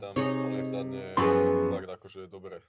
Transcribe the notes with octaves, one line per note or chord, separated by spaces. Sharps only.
C3 D#4 G#4 C#5
F#2 E3 F3 B3 G#4 C6 C#6